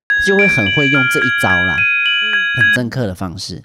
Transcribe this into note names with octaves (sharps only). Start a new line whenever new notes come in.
G#6
D7
F#7
F6
G#6
G#6
D#7
F#7
G#6
G#6